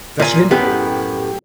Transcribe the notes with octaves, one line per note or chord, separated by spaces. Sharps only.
A#2 G#5
F#2 A2 B3 G4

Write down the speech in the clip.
Verschwinde!